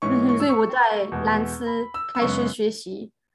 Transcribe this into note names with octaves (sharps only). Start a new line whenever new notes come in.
G#2 E3 C#4 C#6
C#6
E6
C#6
E2 B2 G#3
B5
E6
E6
F#2 C#3 G#3 B3 C#6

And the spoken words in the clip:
所以我在兰斯开始学习